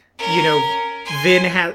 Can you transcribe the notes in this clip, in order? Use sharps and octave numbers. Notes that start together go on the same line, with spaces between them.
C#4 A#4
G#5 C6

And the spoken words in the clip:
you know, Vin ha-